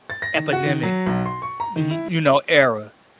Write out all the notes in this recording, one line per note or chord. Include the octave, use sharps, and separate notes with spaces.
A6
A#6
D#3
F#4
D#3
F#3
B1
C6
C#6
A#5
D#3
E4